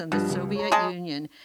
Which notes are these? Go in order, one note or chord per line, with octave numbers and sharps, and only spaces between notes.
G2 B2 F3 G3
C#2 G3
C#5 A#5
G#3 G#4 A5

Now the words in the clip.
and the Soviet Union